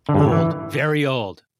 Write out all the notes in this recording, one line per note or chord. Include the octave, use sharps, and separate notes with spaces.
D3
G2
D3
A2
E3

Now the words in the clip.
old, very old.